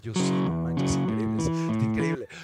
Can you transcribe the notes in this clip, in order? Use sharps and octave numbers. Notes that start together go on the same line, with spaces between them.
C#3 F#3
E2
C#3 F#3
A2
E3
A2
E3